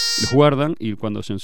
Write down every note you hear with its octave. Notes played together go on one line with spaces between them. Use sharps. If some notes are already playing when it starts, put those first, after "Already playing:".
Already playing: A#4